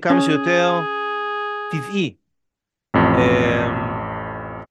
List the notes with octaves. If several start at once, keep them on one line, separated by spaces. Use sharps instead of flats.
C#4 G#4
A1 F2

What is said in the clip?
כמה שיותר טבעי. אמ,